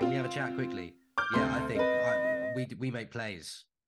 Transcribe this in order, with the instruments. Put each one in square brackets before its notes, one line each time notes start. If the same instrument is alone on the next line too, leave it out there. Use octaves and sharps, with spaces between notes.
[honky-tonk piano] C4 F4
D6 F6 G6
D2 C3 C6
[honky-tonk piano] C4 B4 [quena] D#5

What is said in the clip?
Can we have a chat quickly? Yeah, I think I, we we make plays,